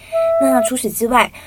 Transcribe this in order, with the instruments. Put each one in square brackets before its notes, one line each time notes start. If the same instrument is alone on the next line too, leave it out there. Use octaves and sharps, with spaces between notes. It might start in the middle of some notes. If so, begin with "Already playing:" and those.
[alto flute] E5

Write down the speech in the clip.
那除此之外，